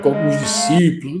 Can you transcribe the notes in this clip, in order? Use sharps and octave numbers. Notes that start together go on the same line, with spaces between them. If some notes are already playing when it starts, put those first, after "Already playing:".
Already playing: G3 G#3 A#3
G#3 D#5
A3
E5
F5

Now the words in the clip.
com alguns discípulos,